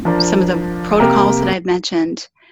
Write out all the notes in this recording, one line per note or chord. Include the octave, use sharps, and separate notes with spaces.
F3 D4 A#4
C3 A#3 G4 A#4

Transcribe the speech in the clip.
some of the protocols that I've mentioned,